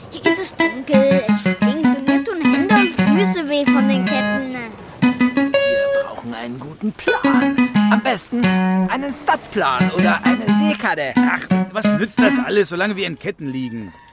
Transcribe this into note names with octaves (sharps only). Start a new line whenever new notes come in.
E4
E4
G#3
F#3
G#3
F#3
G#3
B3
C#4
B3
C#4
G#3
B3
F#3
G#3
F#3
B3
G#3
F#3
G#3
B3
B3
C#4
C#5
B4
C#4
B3
C#4
B3
G#3
F#3
F#3
F#3
G#3
B3
G#3
B3
F#3
G#3
B3
C#4
B3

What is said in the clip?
Hier ist es dunkel, es stinkt und mir tun Hände und Füße weh von den Ketten. Wir brauchen einen guten Plan. Am besten einen Stadtplan oder eine Seekarte. Ach, was nützt das alles, solange wir in Ketten liegen?